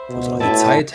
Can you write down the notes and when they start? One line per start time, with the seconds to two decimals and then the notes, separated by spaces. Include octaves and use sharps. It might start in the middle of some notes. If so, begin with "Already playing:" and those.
Already playing: C5 E5 B5
0.10 B2
0.40 A2 E4 B4 E5 A5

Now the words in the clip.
Wo soll die Zeit